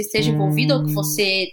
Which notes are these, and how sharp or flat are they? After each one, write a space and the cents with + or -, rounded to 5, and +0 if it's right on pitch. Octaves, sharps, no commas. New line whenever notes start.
D3 +45